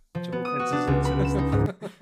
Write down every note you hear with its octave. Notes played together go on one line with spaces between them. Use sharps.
F3
B3
D#6
F#4
D4
C#2
B5
E7
D#4
G#2